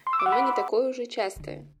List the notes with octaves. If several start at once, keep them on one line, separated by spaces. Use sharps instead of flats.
C6
E6
D6
F#5
B5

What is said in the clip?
оно не такое уже частое.